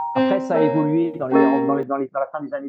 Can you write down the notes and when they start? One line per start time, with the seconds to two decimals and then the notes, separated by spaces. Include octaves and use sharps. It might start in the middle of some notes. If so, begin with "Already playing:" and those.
Already playing: G5 A#5
0.16 C4
0.53 A#3 A#4 C#5 G#5
1.32 A#3 C#4 G4 A#4 D#5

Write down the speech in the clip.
Après, ça a évolué dans les, dans les, dans les, dans la fin des années